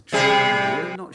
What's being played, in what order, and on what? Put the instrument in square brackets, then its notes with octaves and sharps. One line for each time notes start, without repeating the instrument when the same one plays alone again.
[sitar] C3 G3 G#4